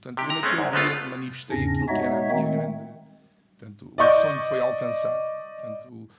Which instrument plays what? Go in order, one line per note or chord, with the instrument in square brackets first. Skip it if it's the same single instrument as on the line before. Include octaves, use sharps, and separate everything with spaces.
[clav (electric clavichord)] C3 G4
A#5
G#3 A3 C4 C#4
C2 F#2
G#3 A3 B3 F4
[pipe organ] E2 G#2 C#3 C#4 D4 A#6
G#3 B3 D#4 F#4 C#5 E5
D#3 G#3 A3 C4
[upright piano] D5 D#5 C#6 G6